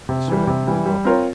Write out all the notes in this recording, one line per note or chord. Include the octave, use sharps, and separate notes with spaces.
C3
E3 G3
C3
E3 G3
G3
C4 F4 A#4 C#5